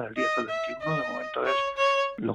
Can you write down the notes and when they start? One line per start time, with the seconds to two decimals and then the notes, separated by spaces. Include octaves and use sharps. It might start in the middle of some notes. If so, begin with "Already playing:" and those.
0.17 D#5
0.49 E5
0.81 D#5
1.45 C#5
1.77 C#5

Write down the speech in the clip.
del 10 al 21. De momento es lo